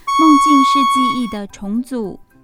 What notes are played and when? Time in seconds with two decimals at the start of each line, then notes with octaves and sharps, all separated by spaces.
0.08 C#6